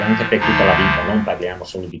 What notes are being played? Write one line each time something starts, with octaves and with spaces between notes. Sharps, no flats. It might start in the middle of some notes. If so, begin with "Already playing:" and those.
Already playing: A2 F3
D2 D3 F3 D#4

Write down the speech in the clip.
anche per tutta la vita, non parliamo solo di